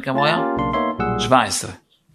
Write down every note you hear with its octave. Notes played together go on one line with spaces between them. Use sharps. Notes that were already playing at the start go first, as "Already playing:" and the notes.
A3 F4 A5 A6
A#3 C#4 F4 G4 A#4
B1 C#3 A#3 D4 C6
A#3 B3 D#4 C#5 E5 C6
B1 A#2 G3 G#4 F#5 E6